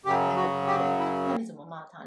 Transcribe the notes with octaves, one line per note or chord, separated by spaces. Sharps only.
F#2 C#3 F#3 G4
F#4
G4
E4